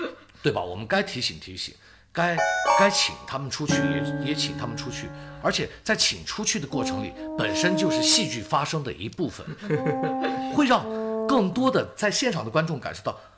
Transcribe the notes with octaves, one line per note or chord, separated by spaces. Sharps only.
C#5 E5 F#5 G#5
C#5 D5 G#5 A#5 C#6
D3 C#4 G6
C4
D#4
C4
A3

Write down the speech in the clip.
对吧？我们该提醒提醒，该该请他们出去也也请他们出去，而且在请出去的过程里，本身就是戏剧发生的一部分，会让更多的在现场的观众感受到，